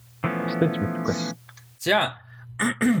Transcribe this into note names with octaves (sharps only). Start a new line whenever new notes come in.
E3 F3 A3 B3 C#4